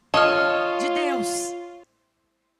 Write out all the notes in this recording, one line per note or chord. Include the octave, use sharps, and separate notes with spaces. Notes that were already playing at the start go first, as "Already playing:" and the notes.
F4 C#5 D#5 A5 F6